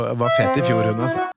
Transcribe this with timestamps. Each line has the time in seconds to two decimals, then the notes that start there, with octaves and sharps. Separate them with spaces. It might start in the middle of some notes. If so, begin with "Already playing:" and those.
0.24 E5
0.42 C4
0.58 F3
0.98 E4
1.14 F#4